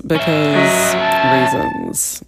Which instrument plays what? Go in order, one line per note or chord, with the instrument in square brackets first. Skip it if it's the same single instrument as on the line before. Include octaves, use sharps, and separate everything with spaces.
[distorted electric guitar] C#4 E5
[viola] F#3 D#5
A5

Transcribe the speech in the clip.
Because reasons.